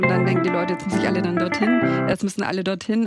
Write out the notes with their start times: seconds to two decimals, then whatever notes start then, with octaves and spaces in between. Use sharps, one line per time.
0.03 C3 A3 C4 C5
0.14 A4
0.25 G4
0.36 E4
0.47 D4
0.92 A2 G3 D4
1.37 E4
1.52 D4
1.62 G4
1.67 E4
1.82 C3 E3 G3 C4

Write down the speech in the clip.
und dann denken die Leute, jetzt muss ich alle dann dorthin, jetzt müssen alle dorthin,